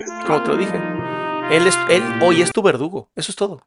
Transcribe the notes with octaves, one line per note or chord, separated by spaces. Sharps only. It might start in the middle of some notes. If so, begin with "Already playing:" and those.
Already playing: A3
F4
C4
A#3
A3
G3 D#4
F3
D#3
C3 D#4
F4
A#2 G4
A2
A#2
C3